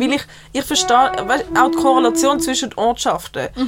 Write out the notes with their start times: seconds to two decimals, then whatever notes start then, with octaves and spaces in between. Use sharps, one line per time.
0.73 F#4
1.45 E4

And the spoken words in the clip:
weil ich, ich verstehe, weißt, auch die Korrelation zwischen den Ortschaften